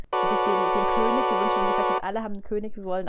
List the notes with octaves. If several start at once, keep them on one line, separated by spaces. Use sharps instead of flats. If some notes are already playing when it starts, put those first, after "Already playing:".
F#4 A4 B4 C#5 D5